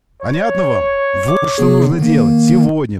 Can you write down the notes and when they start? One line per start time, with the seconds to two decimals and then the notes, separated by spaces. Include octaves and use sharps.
0.21 C#5
1.28 D6
1.58 C3 B3 G#4
2.00 D#3 A#3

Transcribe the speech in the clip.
Понятно вам? Вот что нужно делать сегодня.